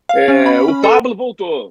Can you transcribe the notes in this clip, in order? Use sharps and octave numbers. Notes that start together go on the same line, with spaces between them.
F5
C#4
B5
C#4
A4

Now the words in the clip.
É, o Pablo voltou.